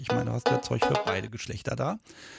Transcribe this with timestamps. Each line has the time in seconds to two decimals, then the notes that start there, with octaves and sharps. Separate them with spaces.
0.10 B3
0.46 B3 C#4
0.82 B3 C#4
0.95 G#3
1.07 A3